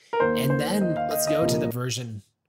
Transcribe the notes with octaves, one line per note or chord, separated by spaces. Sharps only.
A#4
D#2 D#3 A#3 C5
C5
D#5
F5
D#5
D#5
C2 A#2 F3 A#3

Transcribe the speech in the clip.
And then let's go to the version.